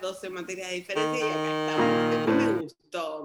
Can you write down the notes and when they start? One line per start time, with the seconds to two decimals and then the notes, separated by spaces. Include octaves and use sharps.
0.96 D#3
1.21 D#3
1.77 A#2 A#3 A#5
2.27 D2 A2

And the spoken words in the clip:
12 materias de diferencia y acá estamos. Después me gustó,